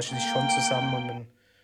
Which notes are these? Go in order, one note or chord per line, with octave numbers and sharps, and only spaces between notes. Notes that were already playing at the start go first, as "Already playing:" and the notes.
A#3 G5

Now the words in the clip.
sich schon zusammen und dann